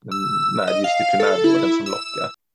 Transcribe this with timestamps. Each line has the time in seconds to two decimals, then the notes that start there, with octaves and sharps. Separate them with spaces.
0.11 E6
0.67 D#5
0.84 F5
1.20 A4
1.44 E4
1.86 E6